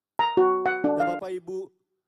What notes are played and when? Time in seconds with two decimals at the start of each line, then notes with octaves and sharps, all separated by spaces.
0.19 A#5
0.37 F#4
0.66 F#5
0.84 D4
1.00 F5